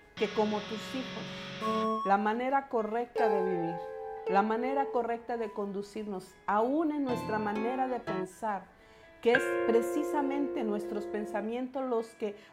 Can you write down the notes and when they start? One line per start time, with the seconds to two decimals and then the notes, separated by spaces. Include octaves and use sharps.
0.18 F#3 G#3
1.62 A3 C#6
3.16 A4 C5 G5 G#5
4.27 A4
7.09 F2 B2 E3 D4 C5 A5
7.55 C4 C#4 F#4
8.07 E3 A3 E4 E5 A#5 G#6
9.35 F4 A#4 C5 C#5 G6